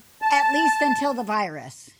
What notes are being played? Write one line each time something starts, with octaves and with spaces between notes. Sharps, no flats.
A5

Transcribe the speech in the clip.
At least until the virus.